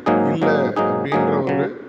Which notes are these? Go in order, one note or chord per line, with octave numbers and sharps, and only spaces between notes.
G#2 F#3 A#3 D#4 G#4
G#2 F#3 A#3 D#4 G#4
G#2 F#3 A#3 D#4 G#4
G#2 F#3 A#3 D#4 G#4
C#3 F#3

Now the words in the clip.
இல்லை அப்படின்ற ஒரு